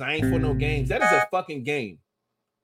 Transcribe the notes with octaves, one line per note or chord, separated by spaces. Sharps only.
A1 C3
D#5 F#5 G#5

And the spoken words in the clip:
I ain't for no games. That is a fucking game.